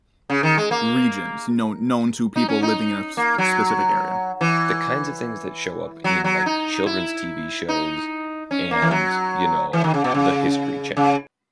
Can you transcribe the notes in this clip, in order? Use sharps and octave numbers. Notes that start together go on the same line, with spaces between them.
C#3
D#3
G#3
A#3
D#4
C#4
D#4
A#3
F#3
E3
F#3
F#3
D#4
E4
D#4
C#4
A#3
E3
F#3
E3
D#3
C#3
B2
C#3
C#3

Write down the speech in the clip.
regions, you know, known to people living in a sp- specific area. The kinds of things that show up in like children's TV shows and, you know, the History Channel.